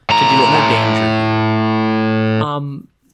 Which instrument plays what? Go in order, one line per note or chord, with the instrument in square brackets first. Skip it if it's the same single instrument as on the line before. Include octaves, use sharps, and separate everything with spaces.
[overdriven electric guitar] A2 A#5